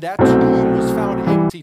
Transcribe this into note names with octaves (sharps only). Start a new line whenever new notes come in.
C2 B2 F#3 A3 C4
E3 G3